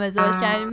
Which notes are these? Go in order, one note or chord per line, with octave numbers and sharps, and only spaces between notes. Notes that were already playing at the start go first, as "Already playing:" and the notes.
F#3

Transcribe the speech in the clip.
ازدواج کردیم.